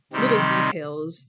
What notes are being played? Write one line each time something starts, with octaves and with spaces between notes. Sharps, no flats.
C3 D#3 G3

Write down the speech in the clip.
little details